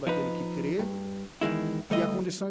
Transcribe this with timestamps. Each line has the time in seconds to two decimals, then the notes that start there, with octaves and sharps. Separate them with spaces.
0.07 F3 D#4 B4
0.79 G2
1.41 E2 D#3 G#3 E4
1.90 D2 G3 A3 D#5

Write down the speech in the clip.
daquele que crê e a condição